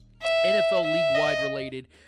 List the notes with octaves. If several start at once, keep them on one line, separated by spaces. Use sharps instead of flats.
E5
E5
D#5